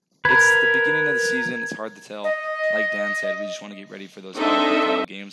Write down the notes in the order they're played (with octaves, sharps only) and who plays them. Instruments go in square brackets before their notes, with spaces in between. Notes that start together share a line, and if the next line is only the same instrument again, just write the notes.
[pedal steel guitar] A#4 B4 [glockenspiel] G#6
[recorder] D#5
[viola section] C4 D4 D#4 A4 D#5 E5